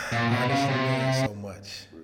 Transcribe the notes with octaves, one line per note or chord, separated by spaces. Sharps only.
A#2
B2
C#3
C3